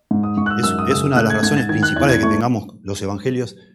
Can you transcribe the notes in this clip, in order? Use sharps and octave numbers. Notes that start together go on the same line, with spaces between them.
G#2
D#6
G#2 C#6
F#6
E6
F#2 E6
D#6
C#3 E6
A3 F#6
G#6
G#2 G#6
A6
D#3 G#6
F#6
E2 G#6
G#6
A3 C#6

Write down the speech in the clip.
Es, una de las razones principales de que tengamos los evangelios,